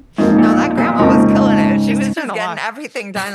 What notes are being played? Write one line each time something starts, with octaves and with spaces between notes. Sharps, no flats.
F2 G#2 F3 A#3 D#4
A#2
A#2
F2 G#2 C#3 F3 A#3 D#4